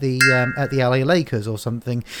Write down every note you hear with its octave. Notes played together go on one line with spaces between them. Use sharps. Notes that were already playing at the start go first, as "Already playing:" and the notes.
F6 G6 G#6 A#6 C7 E7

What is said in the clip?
the um, at the LA Lakers or something,